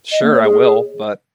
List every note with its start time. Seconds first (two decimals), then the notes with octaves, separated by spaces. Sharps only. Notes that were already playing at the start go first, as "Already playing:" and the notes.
0.12 D#5
0.22 A#3
0.33 C#5
0.44 G#4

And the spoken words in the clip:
Sure, I will, but